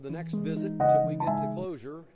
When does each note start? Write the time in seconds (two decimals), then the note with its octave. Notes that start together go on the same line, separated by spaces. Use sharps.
0.10 E3
0.33 G#3
0.57 D#4
0.79 C#3 D#5 F#5
1.04 E3
1.20 A5
1.27 G#3 E5 G#5